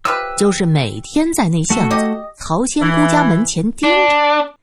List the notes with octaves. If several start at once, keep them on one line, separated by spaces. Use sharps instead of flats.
C3 F4 B4 E6
A3 F#4 A4
G4 D#5
E3
D4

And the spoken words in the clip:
就是每天在那巷子曹仙姑家门前盯着，